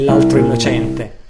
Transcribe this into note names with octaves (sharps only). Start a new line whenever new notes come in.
C2
A#2
C2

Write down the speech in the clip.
l'altro innocente.